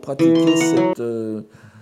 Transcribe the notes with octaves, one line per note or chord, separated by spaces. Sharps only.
E3
C6
A#5
F#5
F#3